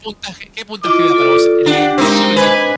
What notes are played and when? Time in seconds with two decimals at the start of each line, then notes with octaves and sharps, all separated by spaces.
0.84 E4 F4 D#5 D6
1.14 F4 A4 D5
1.66 D4 G4 D5 F#5
1.98 G#3 C4 D#4 A#4
2.36 D4 B4 D#5 G#5